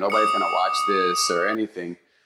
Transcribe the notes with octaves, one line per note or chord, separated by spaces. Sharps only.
D6 D#6 C#7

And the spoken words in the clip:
Nobody's going to watch this or anything.